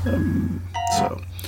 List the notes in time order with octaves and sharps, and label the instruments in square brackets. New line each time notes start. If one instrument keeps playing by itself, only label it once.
[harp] G#6
[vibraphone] F5 F#5 [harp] A#5 B6
[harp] F#1 G#3 A3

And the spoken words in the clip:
Um, so,